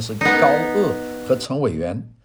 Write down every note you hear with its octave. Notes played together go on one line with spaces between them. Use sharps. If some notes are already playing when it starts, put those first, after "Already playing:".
B3 D#4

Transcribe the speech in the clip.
是高鄂和陈委员。